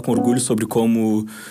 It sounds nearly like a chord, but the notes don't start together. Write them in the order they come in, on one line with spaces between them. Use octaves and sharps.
B4 C#4 B3